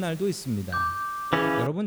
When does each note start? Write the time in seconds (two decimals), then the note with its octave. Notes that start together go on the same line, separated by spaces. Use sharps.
0.72 D6 G6
1.33 C#3 E3 C#4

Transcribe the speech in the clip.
날도 있습니다. 여러분